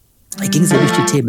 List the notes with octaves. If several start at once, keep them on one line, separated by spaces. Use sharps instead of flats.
E3 G3
F3 A3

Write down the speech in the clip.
er ging so durch die Themen.